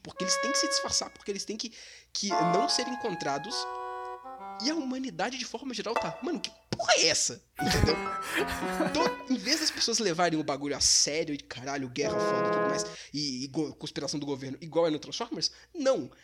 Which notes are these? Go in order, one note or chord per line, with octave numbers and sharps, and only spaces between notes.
C#5
A3 D4 F4 F5
G#5
F#4 B4
C4
G3
E5 A5
F#5
G#3
G3
E6
F2
F#3
C#4
B4
E3 F3 G#3